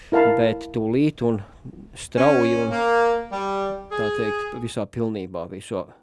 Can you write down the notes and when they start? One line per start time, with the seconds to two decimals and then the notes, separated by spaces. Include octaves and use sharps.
0.12 E4 A#4 F5 A5 B5
2.18 C#4
2.70 A#3
3.32 G3
3.92 G#4